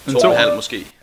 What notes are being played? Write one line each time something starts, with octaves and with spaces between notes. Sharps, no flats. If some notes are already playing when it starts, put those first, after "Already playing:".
B4
E5
D5